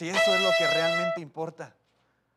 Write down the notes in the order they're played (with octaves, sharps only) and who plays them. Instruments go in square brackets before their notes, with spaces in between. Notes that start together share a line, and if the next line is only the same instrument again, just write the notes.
[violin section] E5